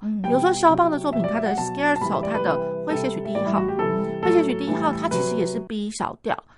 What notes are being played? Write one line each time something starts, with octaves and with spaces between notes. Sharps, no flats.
B2 G3 G5
C3 F#3
C3 F#3 E5
D5
E5
F#5
B2 F#3 A5
A5
C3 E3 G3 B5
E5
D5
B4
C3 E3 G3 B4
C3 G3 A4
E5
A2 E3 G3 D5
E4
F#4
G4
C3 E3 G3 A4
A2 F#3 A4
A2 E3 G3
C3 F#3 B4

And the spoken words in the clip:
嗯，比如说肖邦的作品，他的 Scherzo，他的诙谐曲第一号，嗯，诙谐曲第一号，它其实也是 B 小调，